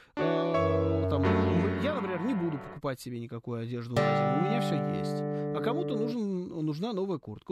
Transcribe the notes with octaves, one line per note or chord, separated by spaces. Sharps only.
D4 F#4 C#5
F#2 C#5 E5 C#6
G2 F#3 A3
D3 G3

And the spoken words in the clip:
э, там, я, например, не буду покупать себе никакую одежду на зиму, у меня все есть. А кому-то нужен, нужна новая куртка.